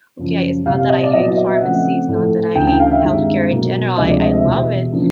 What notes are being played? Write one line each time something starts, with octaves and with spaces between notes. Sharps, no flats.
F#2 C#3 F3
C2 A#2 G3 F5
D#5
D5
A#2 F#3 B3 E4 D#5
D#5
E5
C#3 F3 A3 C4 F#5
A2 F3 A3
D2 C#3 E3 G5
G5
F5
E5
G2 D#3 G#3 C4 D#4 E5
B2 F#3 A#3
D2 C3 F3 G#3 D#5
D5
D#5
E5
E2 B2 G3
C#3 F3 A#3 D4